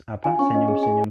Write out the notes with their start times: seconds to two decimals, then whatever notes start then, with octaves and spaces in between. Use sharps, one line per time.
0.24 F4 G#5
0.39 C#4 C#6
0.54 C#4 D#5
0.68 C#4 G#4
0.83 G#5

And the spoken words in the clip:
apa senyum-senyum